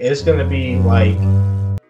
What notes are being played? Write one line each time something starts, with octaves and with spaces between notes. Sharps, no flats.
F2
F#2
G2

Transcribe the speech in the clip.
It's gonna be like